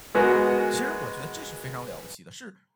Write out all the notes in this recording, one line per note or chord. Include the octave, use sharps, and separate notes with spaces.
G#3 B3 F#4 G#4 A#4